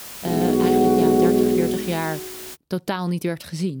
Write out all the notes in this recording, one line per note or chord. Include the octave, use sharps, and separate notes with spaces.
B1 G#3 F#4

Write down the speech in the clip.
eh, eigenlijk ja, 30, 40 jaar totaal niet werd gezien.